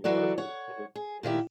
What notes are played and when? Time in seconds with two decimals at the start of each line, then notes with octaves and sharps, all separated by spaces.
0.04 E3 F#3 F#4 A4 D5
0.38 C#5 F#5
0.96 G#4
1.23 A#2 D#3 E4 G4